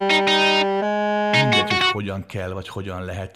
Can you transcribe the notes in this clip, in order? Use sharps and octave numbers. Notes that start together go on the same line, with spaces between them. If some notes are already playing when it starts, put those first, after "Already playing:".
Already playing: G3
D#4
D#4
G#3
D#4
F#4
F#4
F#4